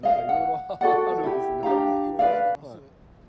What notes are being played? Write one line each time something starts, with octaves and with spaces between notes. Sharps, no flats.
D#5 F5
F#5
F#4 A4 D5 F#5
E4 G4
D4 G4 F5 A#5
B4 D5 F5